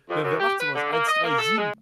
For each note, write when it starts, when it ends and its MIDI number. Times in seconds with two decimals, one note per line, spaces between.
0.10 0.22 41
0.24 0.39 42
0.39 0.55 67
0.59 0.70 71
0.75 0.91 50
0.92 1.07 58
1.07 1.21 75
1.24 1.39 58
1.39 1.56 69
1.58 1.71 56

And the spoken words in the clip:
Wer, wer macht sowas? 1, 3, 7.